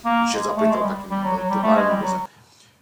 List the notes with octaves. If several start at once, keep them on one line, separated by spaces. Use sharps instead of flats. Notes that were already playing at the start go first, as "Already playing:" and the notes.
A#3
G#3
A3
G#3
G3
G3
F#3
F#3
G3
A3
G#3
G3
F#3